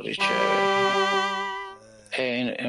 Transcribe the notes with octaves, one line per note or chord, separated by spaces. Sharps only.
G3 G4 B5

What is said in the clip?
riceve è